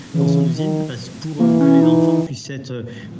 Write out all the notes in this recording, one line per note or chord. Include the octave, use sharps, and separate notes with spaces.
C#3 E3
D#3
E3 A#3
C#4
D#4